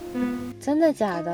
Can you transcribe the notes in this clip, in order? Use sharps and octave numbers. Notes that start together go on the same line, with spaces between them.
B3